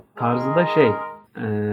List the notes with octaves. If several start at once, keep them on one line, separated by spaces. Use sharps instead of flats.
D#3 G#3 G#4 A#4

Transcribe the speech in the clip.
tarzı da şey, e,